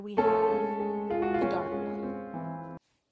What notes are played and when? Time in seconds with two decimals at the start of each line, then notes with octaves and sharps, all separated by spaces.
0.17 A3 C#4 A4
0.48 G#3
0.80 G#3
1.10 G#3 F4
1.22 F#4
1.34 F4
1.42 C#4
1.72 G#3
2.03 C4
2.34 E3